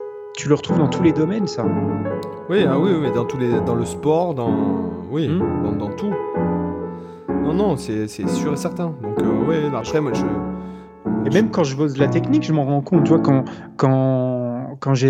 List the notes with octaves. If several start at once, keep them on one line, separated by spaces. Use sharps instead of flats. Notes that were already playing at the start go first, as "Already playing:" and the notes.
Already playing: G#4 B4
F1 F2 F3 B3 A4
A4
G#4
A4
G#4
G#1 F#2 D3 F3 A3 A4
G#4
A4
C#5
G#4 B4
F1 F2 C#3 F#3 G#4
B4
A4
G#4 B4
A4
A4
F#1 F2 F3 G#4
F#2 C#3 F#3 A3
F1 F2 D3 F3 G#3 A4
B4
A4
G#4 B4
F2 F3 B3 D4 G#4 B4
A4
D2 D3 F#3 C#4 G#4
F#2 F3 G#3 B3
G#4
C#2 C#3 F#3 A3 A4
B4
A4
A4
G#4 B4
D2 C#3 F#3 C#4 A4 C#5
B1 A2 F#3 A3
B1 B2 F#3
A1 A2 F3 A3 C#4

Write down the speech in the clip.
tu le retrouves dans tous les domaines, ça. Oui, ah oui, mais dans tous les, dans le sport, dans, oui, hmm. dans, dans, tout. Non, non, c'est sûr et certain. Donc euh, oui, après, moi, je et même quand je bosse la technique, je m'en rends compte. Tu vois, quand, quand, quand j'ai.